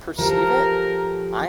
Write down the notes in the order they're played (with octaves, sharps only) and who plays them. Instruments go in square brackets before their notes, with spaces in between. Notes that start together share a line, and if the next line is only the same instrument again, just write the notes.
[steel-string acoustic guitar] F3 G4 A4 [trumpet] A#4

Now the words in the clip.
perceive it? I